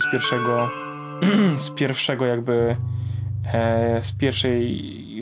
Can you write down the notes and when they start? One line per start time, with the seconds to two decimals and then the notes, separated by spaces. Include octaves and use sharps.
0.01 D3 F#6
0.24 A4 C#6 G6
0.59 D3 C5
2.59 D2 G2 B2 B3